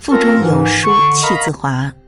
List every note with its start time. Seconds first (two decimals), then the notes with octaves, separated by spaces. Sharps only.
0.10 C4 C#4 F4 A4 A#4
0.38 G#2 E3
0.83 D3 C#6
1.22 A#4 D#5 F5 A#5 B5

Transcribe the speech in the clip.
腹中有书气自华。